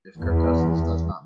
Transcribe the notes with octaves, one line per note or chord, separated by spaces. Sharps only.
E2